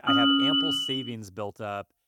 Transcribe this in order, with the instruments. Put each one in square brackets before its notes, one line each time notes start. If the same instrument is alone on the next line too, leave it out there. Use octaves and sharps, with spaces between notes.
[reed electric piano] C#4 D#6 F6 [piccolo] F#7